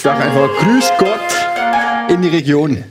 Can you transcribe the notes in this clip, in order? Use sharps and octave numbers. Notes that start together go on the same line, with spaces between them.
A#3 G#5
C#5
G#4
C5
G#4 A#4
F4 C5
F4 D#5
F4 F5
A#3 F#5
G#5
A#3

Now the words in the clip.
sage einfach mal, Grüß Gott in die Region.